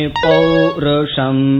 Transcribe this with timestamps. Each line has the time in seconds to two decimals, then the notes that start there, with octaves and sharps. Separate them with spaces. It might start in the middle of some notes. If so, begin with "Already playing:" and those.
0.16 A#5
0.23 B4
0.31 C#5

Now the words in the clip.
पौरुषं